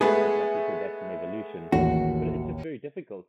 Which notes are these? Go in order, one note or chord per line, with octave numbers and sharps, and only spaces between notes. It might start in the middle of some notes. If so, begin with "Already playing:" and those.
G#3 A3 B3 G#4 B4
A1 D#2 F#4